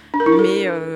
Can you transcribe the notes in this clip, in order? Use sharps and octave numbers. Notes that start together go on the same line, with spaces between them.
D4
A#4
E4
D4
A4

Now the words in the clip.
mais